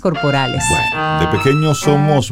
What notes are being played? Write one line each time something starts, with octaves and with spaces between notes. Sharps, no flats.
F5
A5
D#3
E6
G3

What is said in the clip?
corporales. Bueno, de pequeños somos